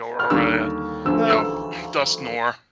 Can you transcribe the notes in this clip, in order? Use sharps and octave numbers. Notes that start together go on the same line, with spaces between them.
F6
D#2 D3 G3 A#3 E6
D2 D3 F3 E6
E6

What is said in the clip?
or a No, you know Dusknoir.